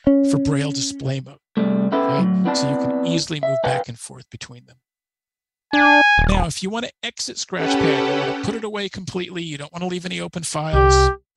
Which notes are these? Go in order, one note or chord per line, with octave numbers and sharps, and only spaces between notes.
C#4
C2 F#2 C3 G3 A3
B3 C#4 E4 G4 A4 B4
A2 F#3
B3 C4 E4 D5 G5 A5
E5
A#4 B4 D#5 F5 G5 G#5
D4 G#5
D#1
C#4 G4 A4 B4 F#5
C2 G4